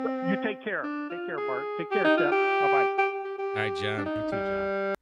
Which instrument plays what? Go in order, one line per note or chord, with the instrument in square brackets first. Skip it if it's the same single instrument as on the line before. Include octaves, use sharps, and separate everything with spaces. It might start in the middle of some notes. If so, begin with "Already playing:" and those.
Already playing: [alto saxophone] C4
D4
F4
G#4
G4
D#4
F4
G4
G4
G4
G4
D4
D#4
G3